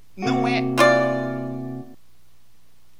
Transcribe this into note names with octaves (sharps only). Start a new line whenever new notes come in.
C3 A#3 F#4
E3 F4 D5